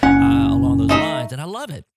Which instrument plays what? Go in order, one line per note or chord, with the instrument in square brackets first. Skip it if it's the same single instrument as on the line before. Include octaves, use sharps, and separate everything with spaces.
[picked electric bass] F#1 C#4 [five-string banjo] F#5
[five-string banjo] A3 D#4 E5